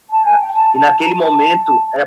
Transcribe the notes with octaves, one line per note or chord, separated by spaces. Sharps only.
A5
G#5
G5
A5
A#5
A5